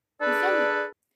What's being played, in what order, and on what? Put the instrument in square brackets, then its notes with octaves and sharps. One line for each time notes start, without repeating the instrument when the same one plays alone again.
[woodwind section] D4 G#4 A4 B4 D5